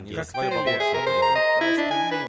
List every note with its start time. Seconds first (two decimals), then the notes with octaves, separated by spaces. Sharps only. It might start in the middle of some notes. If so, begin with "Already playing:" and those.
0.34 G5
0.51 C5
0.67 E5
0.80 G#4
0.94 A#4
1.07 C5
1.22 A#5
1.35 D#5
1.61 E4
1.78 D4
1.91 G#5
2.11 B4